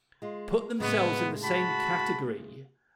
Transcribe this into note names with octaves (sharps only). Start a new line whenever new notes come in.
G#3 F4
A2 C#3 G#3 B3
F#4 A5 B5